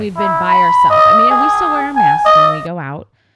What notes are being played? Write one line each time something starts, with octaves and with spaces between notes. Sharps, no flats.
E4
B5
D#5
G#4
G#5
D#5